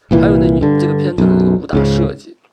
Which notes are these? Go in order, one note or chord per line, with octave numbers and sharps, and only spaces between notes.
C2 A#2 E3
G2 D3
B1 F#2
C#2 G#2 C#3